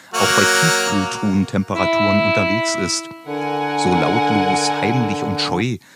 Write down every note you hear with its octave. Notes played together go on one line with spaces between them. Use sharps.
F#3 A#3 F#4
E4
D3 A#4 F#5 G#5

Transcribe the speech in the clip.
auch bei Tiefkühltruhentemperaturen unterwegs ist. So lautlos, heimlich und scheu,